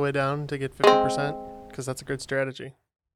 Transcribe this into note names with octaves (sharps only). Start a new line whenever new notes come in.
G#3 C4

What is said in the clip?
way down to get fifty percent? Because that's a good strategy.